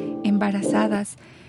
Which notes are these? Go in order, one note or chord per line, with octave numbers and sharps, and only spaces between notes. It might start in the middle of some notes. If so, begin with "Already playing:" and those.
Already playing: E3 A3 D4 G4 C5
E3 A3 D4 G4 C5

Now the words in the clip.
embarazadas,